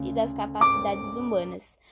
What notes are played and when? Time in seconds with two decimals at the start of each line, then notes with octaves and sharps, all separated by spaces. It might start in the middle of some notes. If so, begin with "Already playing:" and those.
Already playing: D2 C#3
0.61 D6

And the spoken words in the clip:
e das capacidades humanas,